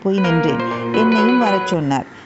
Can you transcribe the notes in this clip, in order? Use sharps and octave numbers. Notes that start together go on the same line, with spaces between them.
B4
A#3 A#4
A#2
C5
A#2
F#3 B4
B4
F#3
B4
F#3
B4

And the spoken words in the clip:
போய் நின்றேன். என்னையும் வரச் சொன்னார்.